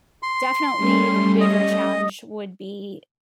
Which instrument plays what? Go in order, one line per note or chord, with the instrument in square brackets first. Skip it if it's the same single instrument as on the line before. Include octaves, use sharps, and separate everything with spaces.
[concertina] C6
[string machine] G3 A3 C#4
[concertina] D#5